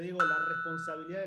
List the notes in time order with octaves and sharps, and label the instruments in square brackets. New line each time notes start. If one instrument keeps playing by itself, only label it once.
[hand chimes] E6 F#6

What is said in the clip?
digo, la responsabilidad de